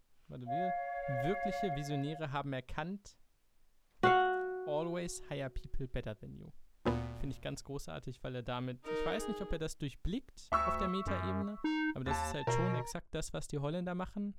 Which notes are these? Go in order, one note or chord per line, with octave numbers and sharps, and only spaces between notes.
C#5 F5
F#4 F5 F#5
D2 A#2 B3
D#4 A#4
G#4
D2 E5 C#6 E6
F#2
D#4
D#2 A5 A6
B2 A#4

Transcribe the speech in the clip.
warte, wir. Wirkliche Visionäre haben erkannt, always hire people better than you. Finde ich ganz großartig, weil er damit, ich weiß nicht, ob er das durchblickt auf der Metaebene, aber das ist halt schon exakt das, was die Holländer machen.